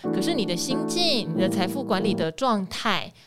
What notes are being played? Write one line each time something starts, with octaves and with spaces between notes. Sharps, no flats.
E3 A3 D4 F#4
E3 A3 D4 F#4
A2 E3 G3 A#3
A2 E3 G3 A#3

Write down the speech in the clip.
可是你的心境、你的财富管理的状态，